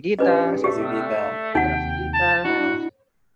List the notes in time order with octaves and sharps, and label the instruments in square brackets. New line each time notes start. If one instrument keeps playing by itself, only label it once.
[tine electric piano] C#4 G4 D5 [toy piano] D4 B4 D#5
[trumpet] A3 [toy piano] G4 [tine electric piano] D5
[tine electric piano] D#2 C3 [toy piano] D#4 F#5 [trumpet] G5
[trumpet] A5
[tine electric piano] D4 E4 [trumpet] F#4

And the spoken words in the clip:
kita, referensi sama kita literasi kita. oh.